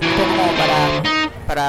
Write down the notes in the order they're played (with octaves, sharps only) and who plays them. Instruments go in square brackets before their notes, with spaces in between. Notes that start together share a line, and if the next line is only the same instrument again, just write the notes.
[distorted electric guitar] E3 F#3
D3 C5
D#4